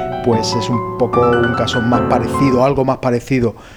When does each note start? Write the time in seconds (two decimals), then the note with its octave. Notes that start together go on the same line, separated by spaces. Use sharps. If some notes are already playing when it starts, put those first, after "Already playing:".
Already playing: C2 B2 F#3 E5 F#5
0.12 G5
0.32 A1 G2 F#3 A5
0.52 B5
0.73 C6
1.13 F#1 E2 C3 D6
1.22 E6
1.33 F#6
1.43 F#6
1.54 E6
1.73 F#6
1.93 F#1 E2 B2 A3 C4 E6
2.34 C6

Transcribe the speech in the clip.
pues es un poco un caso más parecido, algo más parecido